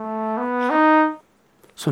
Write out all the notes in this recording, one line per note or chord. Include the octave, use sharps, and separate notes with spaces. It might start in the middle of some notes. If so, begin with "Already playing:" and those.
Already playing: A3
B3
D#4